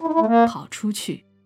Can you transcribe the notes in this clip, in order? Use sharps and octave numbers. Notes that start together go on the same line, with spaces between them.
E4
D#4
E4
A3
A#3